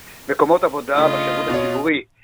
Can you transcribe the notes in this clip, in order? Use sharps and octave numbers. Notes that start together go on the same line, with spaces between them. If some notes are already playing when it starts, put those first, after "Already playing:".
C#3 A3 D4 F4 D#5
B2 C#5